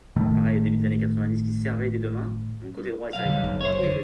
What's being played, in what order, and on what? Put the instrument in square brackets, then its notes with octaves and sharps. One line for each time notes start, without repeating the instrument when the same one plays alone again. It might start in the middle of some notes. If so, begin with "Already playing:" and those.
[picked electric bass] G1 A2 D#3 A3
[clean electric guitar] B1 F5
[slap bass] D3 G3
F#1
[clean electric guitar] C5 C#5
[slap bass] D3